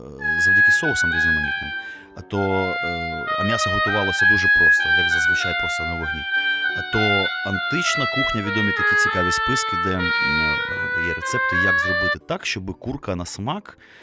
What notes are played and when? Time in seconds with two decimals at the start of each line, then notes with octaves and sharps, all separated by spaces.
0.21 G#5
0.83 F#5
1.13 G#5
1.44 G5
2.36 F5
3.27 D#5
3.57 D#5
3.87 G5
4.19 G#5
4.79 G5
5.10 F#5
5.41 F5
6.02 G5
6.32 G5
6.63 F#5
6.94 F5
7.24 F#5
7.54 F5
7.84 E5
8.46 A#4
8.77 G#4
9.07 A4
9.99 A#4
10.60 B4
11.22 C5
11.52 C#5
11.82 D5